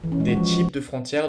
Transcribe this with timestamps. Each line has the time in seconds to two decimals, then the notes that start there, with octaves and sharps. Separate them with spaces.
0.04 E3
0.12 C#4
0.20 G#3
0.28 F#4
0.37 F3